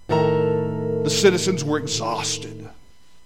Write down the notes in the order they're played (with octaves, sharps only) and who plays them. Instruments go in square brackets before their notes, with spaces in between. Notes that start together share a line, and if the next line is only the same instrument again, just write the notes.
[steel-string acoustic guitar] A2 D#3 A4 A#4 E5 A#5